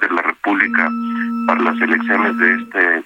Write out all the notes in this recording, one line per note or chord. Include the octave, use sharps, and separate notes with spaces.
A#3 E6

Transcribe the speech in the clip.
de la República para las elecciones de este